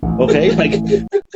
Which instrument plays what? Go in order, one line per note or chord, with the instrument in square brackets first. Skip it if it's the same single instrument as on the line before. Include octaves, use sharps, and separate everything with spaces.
[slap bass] A1 F3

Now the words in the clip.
Ok, like,